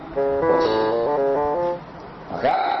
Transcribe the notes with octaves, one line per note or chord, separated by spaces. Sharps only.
C#3
E3
A2
A#2
D3
C#3
D3
F3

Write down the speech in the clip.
wajib. Maka